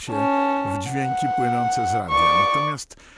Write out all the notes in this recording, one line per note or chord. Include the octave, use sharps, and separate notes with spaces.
C#4 A5
F#5
D5 C#6